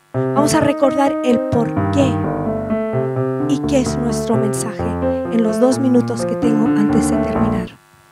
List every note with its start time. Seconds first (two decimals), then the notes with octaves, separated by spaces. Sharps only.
0.14 C3
0.36 A3
0.61 D#4
0.83 D#4
1.06 D#4
1.30 C4
1.53 D#3
1.77 G2
1.99 D#3
2.24 G1
2.46 A3
2.70 A3
2.93 C3
3.16 C3
3.40 D3
3.63 D2
3.86 D2
4.09 A3
4.33 C3
4.56 F3
4.79 F2
5.02 C4
5.25 F3
5.48 A3
5.72 A#2
5.96 A#2
6.19 F3
6.42 D3
6.66 D3
6.89 D#2
7.12 A3
7.35 A#1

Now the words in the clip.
Vamos a recordar el por qué y qué es nuestro mensaje en los dos minutos que tengo antes de terminar.